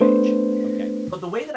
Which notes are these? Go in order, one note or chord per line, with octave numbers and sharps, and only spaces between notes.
A3 B3 D4 B4 C5